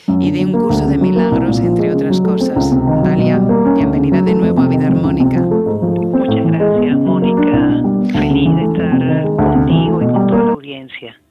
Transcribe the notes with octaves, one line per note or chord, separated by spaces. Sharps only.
F#2
D3
F#3
A#3
D2
C#3
F#3
A#3
C2
A#2
F3
G#3
C#3
F#3
A3
C4
C#2
C3
D#3
F#3
B2
G3
A#3
C#4
D2
C#3
F#3
A3
F2
C3
D#3
F2
C#2
C3
F3
A3
G#2
F3
A3
C4
A2
E3
G#3
B3
C#3
F#3
A#3
D4
C2
B2
G3
B3
D2
C#3
E3
A3
F2
C3
D#3
G#3
D2
C3
E3
A3
B2
G3
A#3